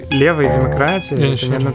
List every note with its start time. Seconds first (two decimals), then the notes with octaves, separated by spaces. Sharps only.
0.12 G#5
0.44 D2
0.88 G#5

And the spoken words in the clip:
Левая демократия, Я это не одно и шарю.